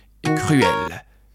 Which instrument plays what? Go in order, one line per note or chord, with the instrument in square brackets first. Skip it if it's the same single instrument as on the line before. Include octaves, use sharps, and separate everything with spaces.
[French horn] D#3 [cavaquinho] F#4
[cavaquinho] A#4 C#5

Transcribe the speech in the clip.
et cruel.